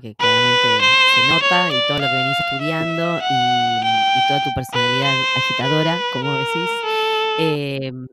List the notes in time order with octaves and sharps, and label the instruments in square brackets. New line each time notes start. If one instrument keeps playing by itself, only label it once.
[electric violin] B4
C5
C#5
D5
F5
E5
F#5
G5
B4
C5
B4
A#4
A4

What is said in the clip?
que claramente se nota, y todo lo que venís estudiando, y, y toda tu personalidad agitadora, como decís, eh,